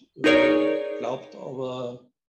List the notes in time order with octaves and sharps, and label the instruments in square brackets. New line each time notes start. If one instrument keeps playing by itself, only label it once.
[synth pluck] D#4 G#4 A#4 C#5 D5